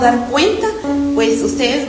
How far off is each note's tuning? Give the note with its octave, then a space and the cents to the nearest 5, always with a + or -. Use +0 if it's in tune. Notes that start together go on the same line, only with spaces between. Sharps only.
C#4 +10
C#4 +35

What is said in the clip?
dar cuenta, pues ustedes